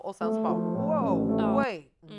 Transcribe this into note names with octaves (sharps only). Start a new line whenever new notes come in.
A3
F3
A2
A1
A3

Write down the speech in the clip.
Och sen så bara wow, Ja. wait, Mm.